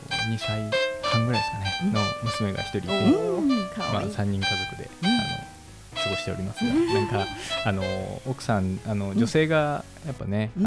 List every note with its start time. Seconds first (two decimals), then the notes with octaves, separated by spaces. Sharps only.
0.11 G5
0.41 E5
0.72 C5
1.03 D5
1.33 A5
1.65 G5
1.95 D5
2.26 D5
2.57 G5
2.87 E5
3.49 D5
3.80 D5
4.42 G5
5.03 G5
5.95 E5
6.57 G5
6.88 A5
7.18 G5
7.49 E5
7.81 C5